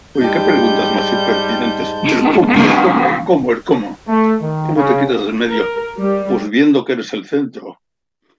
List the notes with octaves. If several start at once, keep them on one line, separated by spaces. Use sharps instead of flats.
G#2 G3 G#3 D#4 G4 A5 G6
A3
D#3
C#3
A#4
G3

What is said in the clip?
Oye, qué preguntas más impertinentes. cómo, cómo, el cómo? ¿Cómo te quitas de en medio? Pues viendo que eres el centro.